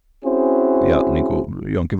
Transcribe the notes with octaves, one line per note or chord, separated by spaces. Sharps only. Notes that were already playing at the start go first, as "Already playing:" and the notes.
C4 C#4 E4 F#4 G#4 C5